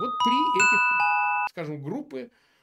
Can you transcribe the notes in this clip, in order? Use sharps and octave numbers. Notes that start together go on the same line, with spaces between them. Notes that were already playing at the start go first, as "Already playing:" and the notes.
Already playing: D#6
B5
F#6 E7
G#5